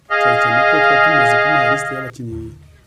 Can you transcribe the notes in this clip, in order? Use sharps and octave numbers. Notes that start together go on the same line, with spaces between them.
G#4 D#5 F5